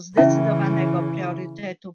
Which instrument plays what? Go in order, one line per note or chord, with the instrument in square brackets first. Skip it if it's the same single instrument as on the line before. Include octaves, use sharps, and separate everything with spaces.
[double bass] C#3 E3 [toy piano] C#4 E4 E5